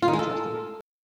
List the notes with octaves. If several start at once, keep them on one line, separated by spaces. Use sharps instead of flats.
F4
D#4
G#3
A4